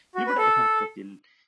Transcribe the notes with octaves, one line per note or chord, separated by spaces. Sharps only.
F#4
B4
A4